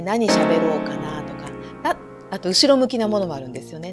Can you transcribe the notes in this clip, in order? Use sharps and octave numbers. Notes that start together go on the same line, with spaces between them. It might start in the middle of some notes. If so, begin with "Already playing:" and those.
D#3 F#3 A3 C4 C#4 D#4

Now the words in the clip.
何喋ろうかなとか。あと後ろ向きなものもあるんですよね。